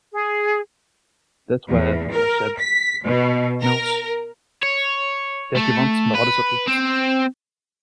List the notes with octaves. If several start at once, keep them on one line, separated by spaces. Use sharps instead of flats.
G#4
E2
A#4
B6
B2
A#4
C#5
A3
B4
C4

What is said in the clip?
Det tror jeg har skjedd med oss. Vi er ikke vant med å ha det så fint.